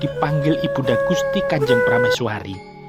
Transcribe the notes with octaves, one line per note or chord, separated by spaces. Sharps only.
C#5
B4
C#5
C#5
A4
B4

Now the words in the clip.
dipanggil Ibunda Gusti Kanjeng Prameswari,